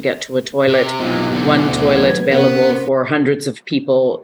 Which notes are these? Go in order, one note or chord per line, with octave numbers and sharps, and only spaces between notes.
C3
B1 C3 E3 F4 F#4 D#5
E2 D3 G#5
D2 B2
F#3 B4 G#6
C3 B3 C#4 A#4 C5